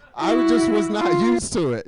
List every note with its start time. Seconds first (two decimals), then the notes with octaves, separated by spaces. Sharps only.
0.20 E4 F#4
0.99 F4